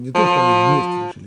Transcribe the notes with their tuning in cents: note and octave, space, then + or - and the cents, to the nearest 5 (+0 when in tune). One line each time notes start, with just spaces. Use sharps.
F3 +30